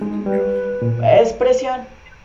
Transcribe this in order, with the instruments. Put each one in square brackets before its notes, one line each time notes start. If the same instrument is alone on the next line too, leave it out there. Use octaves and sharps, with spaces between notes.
[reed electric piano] G#3 D#4
[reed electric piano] G3 [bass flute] B4
[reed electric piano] A#2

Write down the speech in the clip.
niño? Es presión,